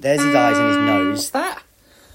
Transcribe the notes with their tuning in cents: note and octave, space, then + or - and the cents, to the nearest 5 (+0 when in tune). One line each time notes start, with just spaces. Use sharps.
D4 -35